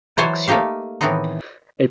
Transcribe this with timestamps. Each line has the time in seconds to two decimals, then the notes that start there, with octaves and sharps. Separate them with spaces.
0.18 E3 F#3 C5 C#5 G#5 A5
0.48 A3 A#3 D#4 G4 F5
1.01 A2 D#3 E3 B3 C4 D#4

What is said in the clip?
acción. El